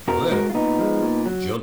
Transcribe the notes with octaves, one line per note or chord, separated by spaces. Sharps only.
B2 F#4 A#4
G#3 F#4 A#4
F4
A#2 B3 D#4
F3 G#3
A#2
F#3